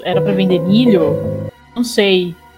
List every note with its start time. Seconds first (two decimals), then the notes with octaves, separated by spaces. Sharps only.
0.13 D#3 B4
0.31 C#4
0.50 C#4 C5
0.68 D#3
0.86 E3 B4
0.97 C#5
1.05 G#1 C5
1.24 G#1 C5